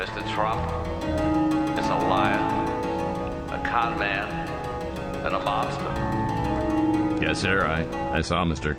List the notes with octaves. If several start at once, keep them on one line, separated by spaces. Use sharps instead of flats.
A2 E4
A2
E3
B2
B2
F#3
C#3 D#4
C#3 C#4
E3
C#3 C#4
C#3
A3
E3
A2 G#3
A2
A3
E3
B2 A3
B2 B3
F#3 C#4
B2 B3
B2
F#3
C#3 C#4
C#3
E3
C#3 E4
C#3
F#4
E3
B2 G#4
B2
F#3
C#3
C#3
F#3
C#3 F#4
C#3
F#3
A2
A2
E3
E4
A2 D#4
A2
C#4
F#3
C#3 B3
C#3
E3
B2
B2
F#3
C#3 C#4